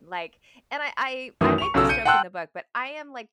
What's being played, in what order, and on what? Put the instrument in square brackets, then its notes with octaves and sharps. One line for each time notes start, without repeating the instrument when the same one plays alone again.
[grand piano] F#2 D#3 E3 A3 F#4 D#6
C#6 F7
B1 C#3 F#4 A4 E6
G6 C#7 D#7
F#5 G5 A5 C6 E6 F#6